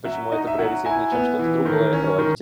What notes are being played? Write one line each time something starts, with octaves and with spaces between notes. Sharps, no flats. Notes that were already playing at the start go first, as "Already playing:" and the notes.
F#3 E5
D#4 D#5
E5
F#3 F#5
E4 G#5
B3
E3
D#3
C#4
D#3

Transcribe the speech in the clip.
почему это приоритетнее, чем что-то другое, проводить